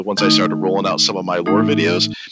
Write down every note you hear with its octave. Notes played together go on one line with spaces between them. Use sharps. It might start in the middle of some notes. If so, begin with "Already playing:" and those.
D#3 A3 D#4
A2 E3 A3 D#4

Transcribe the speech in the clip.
once I started rolling out some of my lore videos.